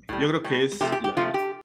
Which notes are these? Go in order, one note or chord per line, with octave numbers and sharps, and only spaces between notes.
A2 G3
A2 G3
C3 F3 A3 G4
G4
G4
C3 F3 A3 F4
G4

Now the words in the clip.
Yo creo que es la,